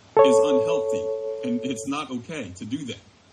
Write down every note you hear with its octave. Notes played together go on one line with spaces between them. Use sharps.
A4 C#5